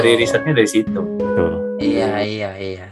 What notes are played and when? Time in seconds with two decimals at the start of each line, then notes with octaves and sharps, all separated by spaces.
0.21 C#5
0.87 G#3
1.20 B4
1.81 D4
1.97 G4